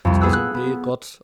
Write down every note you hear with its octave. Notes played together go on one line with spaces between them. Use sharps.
C2 F2
B3 G#4 A4 E6 F#6
F#6
B3